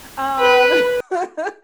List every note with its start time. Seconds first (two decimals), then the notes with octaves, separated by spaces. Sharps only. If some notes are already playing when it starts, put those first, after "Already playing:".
0.39 B4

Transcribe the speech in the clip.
Um,